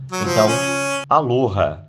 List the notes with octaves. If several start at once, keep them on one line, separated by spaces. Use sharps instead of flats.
F#3
F3
C#4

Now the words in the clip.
Então, aloha!